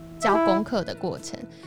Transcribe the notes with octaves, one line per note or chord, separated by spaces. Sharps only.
E5
G4
E4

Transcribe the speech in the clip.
教功课的过程。